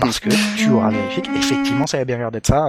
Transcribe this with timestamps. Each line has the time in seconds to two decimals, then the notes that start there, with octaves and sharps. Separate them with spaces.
0.23 G#3
0.57 A3
0.91 C4
1.25 C#4